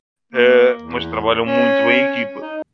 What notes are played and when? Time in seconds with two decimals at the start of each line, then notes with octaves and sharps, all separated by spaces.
0.32 A#3
0.78 E2
1.45 C#4
2.41 D#4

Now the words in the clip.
Uh, mas trabalham muito bem a equipa.